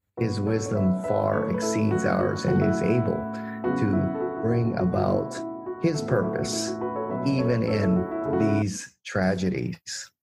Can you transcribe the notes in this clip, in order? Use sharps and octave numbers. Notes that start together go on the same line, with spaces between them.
B2 F#3 B3 F#4 B4
A4 C#5
C#5
B4 E5
B4 E5
A2 A3 A4 C#5
B4
E4 A4
F#4
F#4
A2 A3 F#4
E4
E4
C#3 F#3 B3 F#4
E4
A4
F#4
E4
F#4
F#4
B2 A3 F#4
F#4
E4
E4
F#4
A2 E3 B3 E4 A4
F#4 B4
E4 A4
F#4
E4
F#4
F#4 B4
A4 C#5
B2 F#3 B3 B4 E5
A4 C#5
A4 C#5
E4 A4
F#4
E4
C#3 A3 E4
F#4
E4